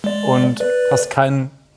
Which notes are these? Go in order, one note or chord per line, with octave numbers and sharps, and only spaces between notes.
G#3 D5
B4 D5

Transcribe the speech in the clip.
und hast kein